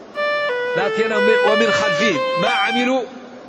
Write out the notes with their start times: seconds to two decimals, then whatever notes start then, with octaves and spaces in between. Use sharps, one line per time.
0.16 D5
0.48 B4
0.81 A4
1.14 B4
1.47 D5
2.14 C5
2.47 G5